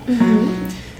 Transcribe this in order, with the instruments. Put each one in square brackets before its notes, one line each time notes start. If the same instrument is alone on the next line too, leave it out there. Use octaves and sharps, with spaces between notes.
[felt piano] F#3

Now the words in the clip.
Mm-hmm